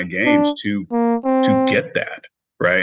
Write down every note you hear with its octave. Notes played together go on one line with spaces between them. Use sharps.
D4
A#3
C4